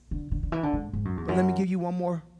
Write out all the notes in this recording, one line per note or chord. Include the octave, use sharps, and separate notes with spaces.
D3
D3
D3
E3
D3
G#2
G#2
F#2
E2
F#2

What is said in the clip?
But let me give you one more